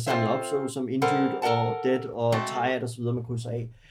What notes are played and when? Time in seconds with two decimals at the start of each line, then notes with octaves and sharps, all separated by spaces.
0.06 C4 F4 A4 C5 E5
1.02 G3 A4 A#4 C5 F#5
1.42 A4 A#4 D#5 F#5 A5
2.32 G#3 A3 C4 F#4 A4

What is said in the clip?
samle op, så som injured og dead og tired osv., man krydser af,